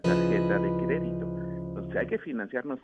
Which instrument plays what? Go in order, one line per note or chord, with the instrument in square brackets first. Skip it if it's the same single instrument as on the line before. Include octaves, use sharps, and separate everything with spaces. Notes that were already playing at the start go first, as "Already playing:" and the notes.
[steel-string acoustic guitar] D2 C#3 F3 E4 B4 D#5